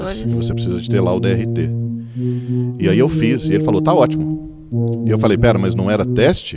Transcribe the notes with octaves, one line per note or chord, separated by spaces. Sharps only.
A#2
A#2
A#2
B2
B2
E3
D#3
D#3
A#2
A2
A#2
B2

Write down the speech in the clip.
atores. E você precisa de ter lá o DRT. E aí eu fiz. E ele falou, tá ótimo. Eu falei, pera, mas não era teste?